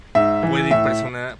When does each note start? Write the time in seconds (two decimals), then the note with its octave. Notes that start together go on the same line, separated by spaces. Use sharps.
0.15 G#2 E5
0.43 E3
0.71 A2 E5